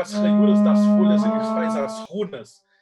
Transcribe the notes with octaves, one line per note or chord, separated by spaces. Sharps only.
G#3
A3